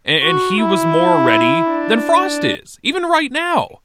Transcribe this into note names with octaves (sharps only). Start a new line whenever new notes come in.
F#4
E4
D4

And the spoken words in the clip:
And, he was more ready than Frost is, even right now.